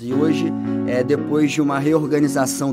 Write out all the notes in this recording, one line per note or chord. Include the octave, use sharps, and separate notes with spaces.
A2 A3 C#4 F#4
A2 A3 C#4 F#4
F3 A#3 D#4 F#4 A#4
F3 A#3 D#4 F#4 A#4
F#3 A#3 C#4